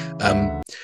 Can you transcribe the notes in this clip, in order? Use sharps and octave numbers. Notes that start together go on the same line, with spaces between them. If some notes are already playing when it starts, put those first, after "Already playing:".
Already playing: C#3 E3
D2 E5 F#5